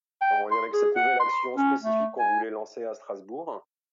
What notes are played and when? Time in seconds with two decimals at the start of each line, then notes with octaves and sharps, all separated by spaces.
0.21 G5
0.51 C6
0.73 G#4
0.96 F#5
1.20 C6
1.56 C#4
1.81 A3
2.19 G#5